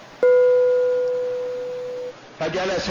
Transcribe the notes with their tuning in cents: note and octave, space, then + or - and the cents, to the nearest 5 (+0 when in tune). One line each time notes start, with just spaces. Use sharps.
B4 +15